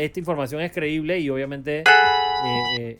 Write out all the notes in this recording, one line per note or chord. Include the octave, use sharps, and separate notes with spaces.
G#4 A4 F#5 G#5 B5 F#6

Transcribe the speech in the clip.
esta información es creíble y obviamente, eh, eh,